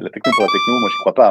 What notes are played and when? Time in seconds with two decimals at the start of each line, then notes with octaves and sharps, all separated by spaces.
0.24 E5
0.32 C#6
0.40 G5
0.48 D6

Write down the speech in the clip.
la techno pour la techno, moi, j'y crois pas.